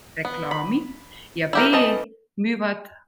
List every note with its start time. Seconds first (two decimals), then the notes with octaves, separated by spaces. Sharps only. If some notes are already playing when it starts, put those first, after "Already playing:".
0.25 B3
0.51 B5
1.53 E4 G4 A#4
1.73 E3 D#5 A5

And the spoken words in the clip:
reklaami ja B müüvad